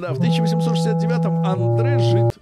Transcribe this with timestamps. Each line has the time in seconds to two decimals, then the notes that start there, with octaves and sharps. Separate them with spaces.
0.08 C3
0.19 F3
0.24 E3
1.55 A#2